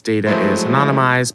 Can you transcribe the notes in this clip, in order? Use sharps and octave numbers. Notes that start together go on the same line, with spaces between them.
F3 F#3 G#3 A3 E4 C5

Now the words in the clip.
data is anonymized,